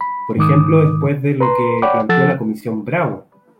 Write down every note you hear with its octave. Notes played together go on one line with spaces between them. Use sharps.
B5
G#2 D#3 D6 D#6
B4 A#5 C6
C#5 D5 F#5 G5 B5 D6
F3 A4 F#5 E6 A6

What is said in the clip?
por ejemplo, después de lo que planteó la Comisión Bravo,